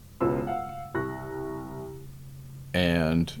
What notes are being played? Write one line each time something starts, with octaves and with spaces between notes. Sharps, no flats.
E1 C#2 B3 F4 E6
F5 F#5
C2 C#6 F#6 A#6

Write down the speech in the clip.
and,